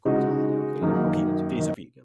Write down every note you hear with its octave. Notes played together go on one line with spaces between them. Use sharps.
C#3 G#3 D#4 F#4
F#2 D#3 F#3 A#3 D#4
D#3